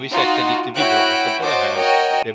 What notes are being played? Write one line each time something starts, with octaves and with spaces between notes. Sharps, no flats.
D#4 F4 F#4
E4 F#4 C#5 G5 F#6 D7
F#4 C5 C#5 D#5 A5 D6
F#4 A#4 C#5 D#5 G5